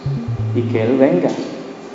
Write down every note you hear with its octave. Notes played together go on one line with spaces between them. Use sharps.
C#3
A#3
A#2
A2